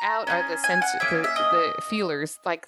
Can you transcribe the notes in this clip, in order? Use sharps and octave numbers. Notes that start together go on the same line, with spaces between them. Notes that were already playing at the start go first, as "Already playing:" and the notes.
Already playing: A#5
C#4 E4 G#4
G#5
F#5
A#3 C#4 G#4 E5
E5
D#5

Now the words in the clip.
out are the sense the the feelers? Like,